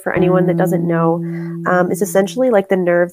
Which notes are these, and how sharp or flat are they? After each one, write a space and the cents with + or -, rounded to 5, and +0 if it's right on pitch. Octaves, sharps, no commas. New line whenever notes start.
E3 +40